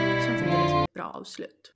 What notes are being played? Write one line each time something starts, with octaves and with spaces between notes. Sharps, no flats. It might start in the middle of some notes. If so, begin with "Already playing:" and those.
Already playing: B2 G3 E4
F2 D3 F3 F4